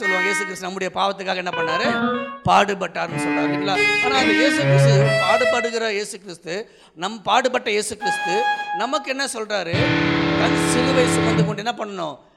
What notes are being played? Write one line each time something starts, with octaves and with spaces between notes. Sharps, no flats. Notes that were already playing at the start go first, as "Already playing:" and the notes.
D#4
B4
C5
A#3
B3
C#5
D3
G#4
D#4
C#3
E5
G#5
E3 D4